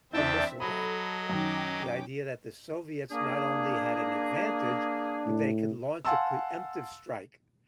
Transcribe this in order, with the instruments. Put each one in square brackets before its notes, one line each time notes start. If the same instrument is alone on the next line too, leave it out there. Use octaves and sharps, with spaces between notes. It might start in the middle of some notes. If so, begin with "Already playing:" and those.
[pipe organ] E2 G5 A5 [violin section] C4 E5 [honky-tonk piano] D4 E4
[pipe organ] F#3 D#5 [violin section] A4 [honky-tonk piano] B5
[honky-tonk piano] F#2 D#3 [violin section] C#4 G5 D6
[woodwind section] A#3 G#4 [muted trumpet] D4
[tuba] A2
[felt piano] F5 F#5 G#5 A5 C6 E6